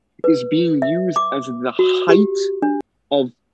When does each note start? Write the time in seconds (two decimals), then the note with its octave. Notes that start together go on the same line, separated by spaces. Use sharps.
0.24 B4
0.82 E5
1.16 D6
1.79 F#4
2.09 G4
2.62 D4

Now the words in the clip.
is being used as the height of